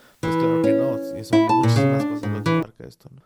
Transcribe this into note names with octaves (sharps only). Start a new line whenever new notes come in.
E3
C#4
E4
A5
A#2
C#3
D4
G#2
E3